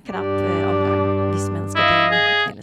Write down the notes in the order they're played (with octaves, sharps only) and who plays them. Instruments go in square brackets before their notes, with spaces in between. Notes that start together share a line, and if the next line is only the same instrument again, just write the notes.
[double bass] G2 D4 [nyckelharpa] G4 D5
[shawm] E4 [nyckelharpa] D#5 F5
[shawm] G#4